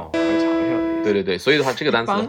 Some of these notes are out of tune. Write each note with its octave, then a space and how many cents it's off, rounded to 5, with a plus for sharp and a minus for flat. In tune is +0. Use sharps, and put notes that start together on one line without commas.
E4 +0 B4 +25 D5 +0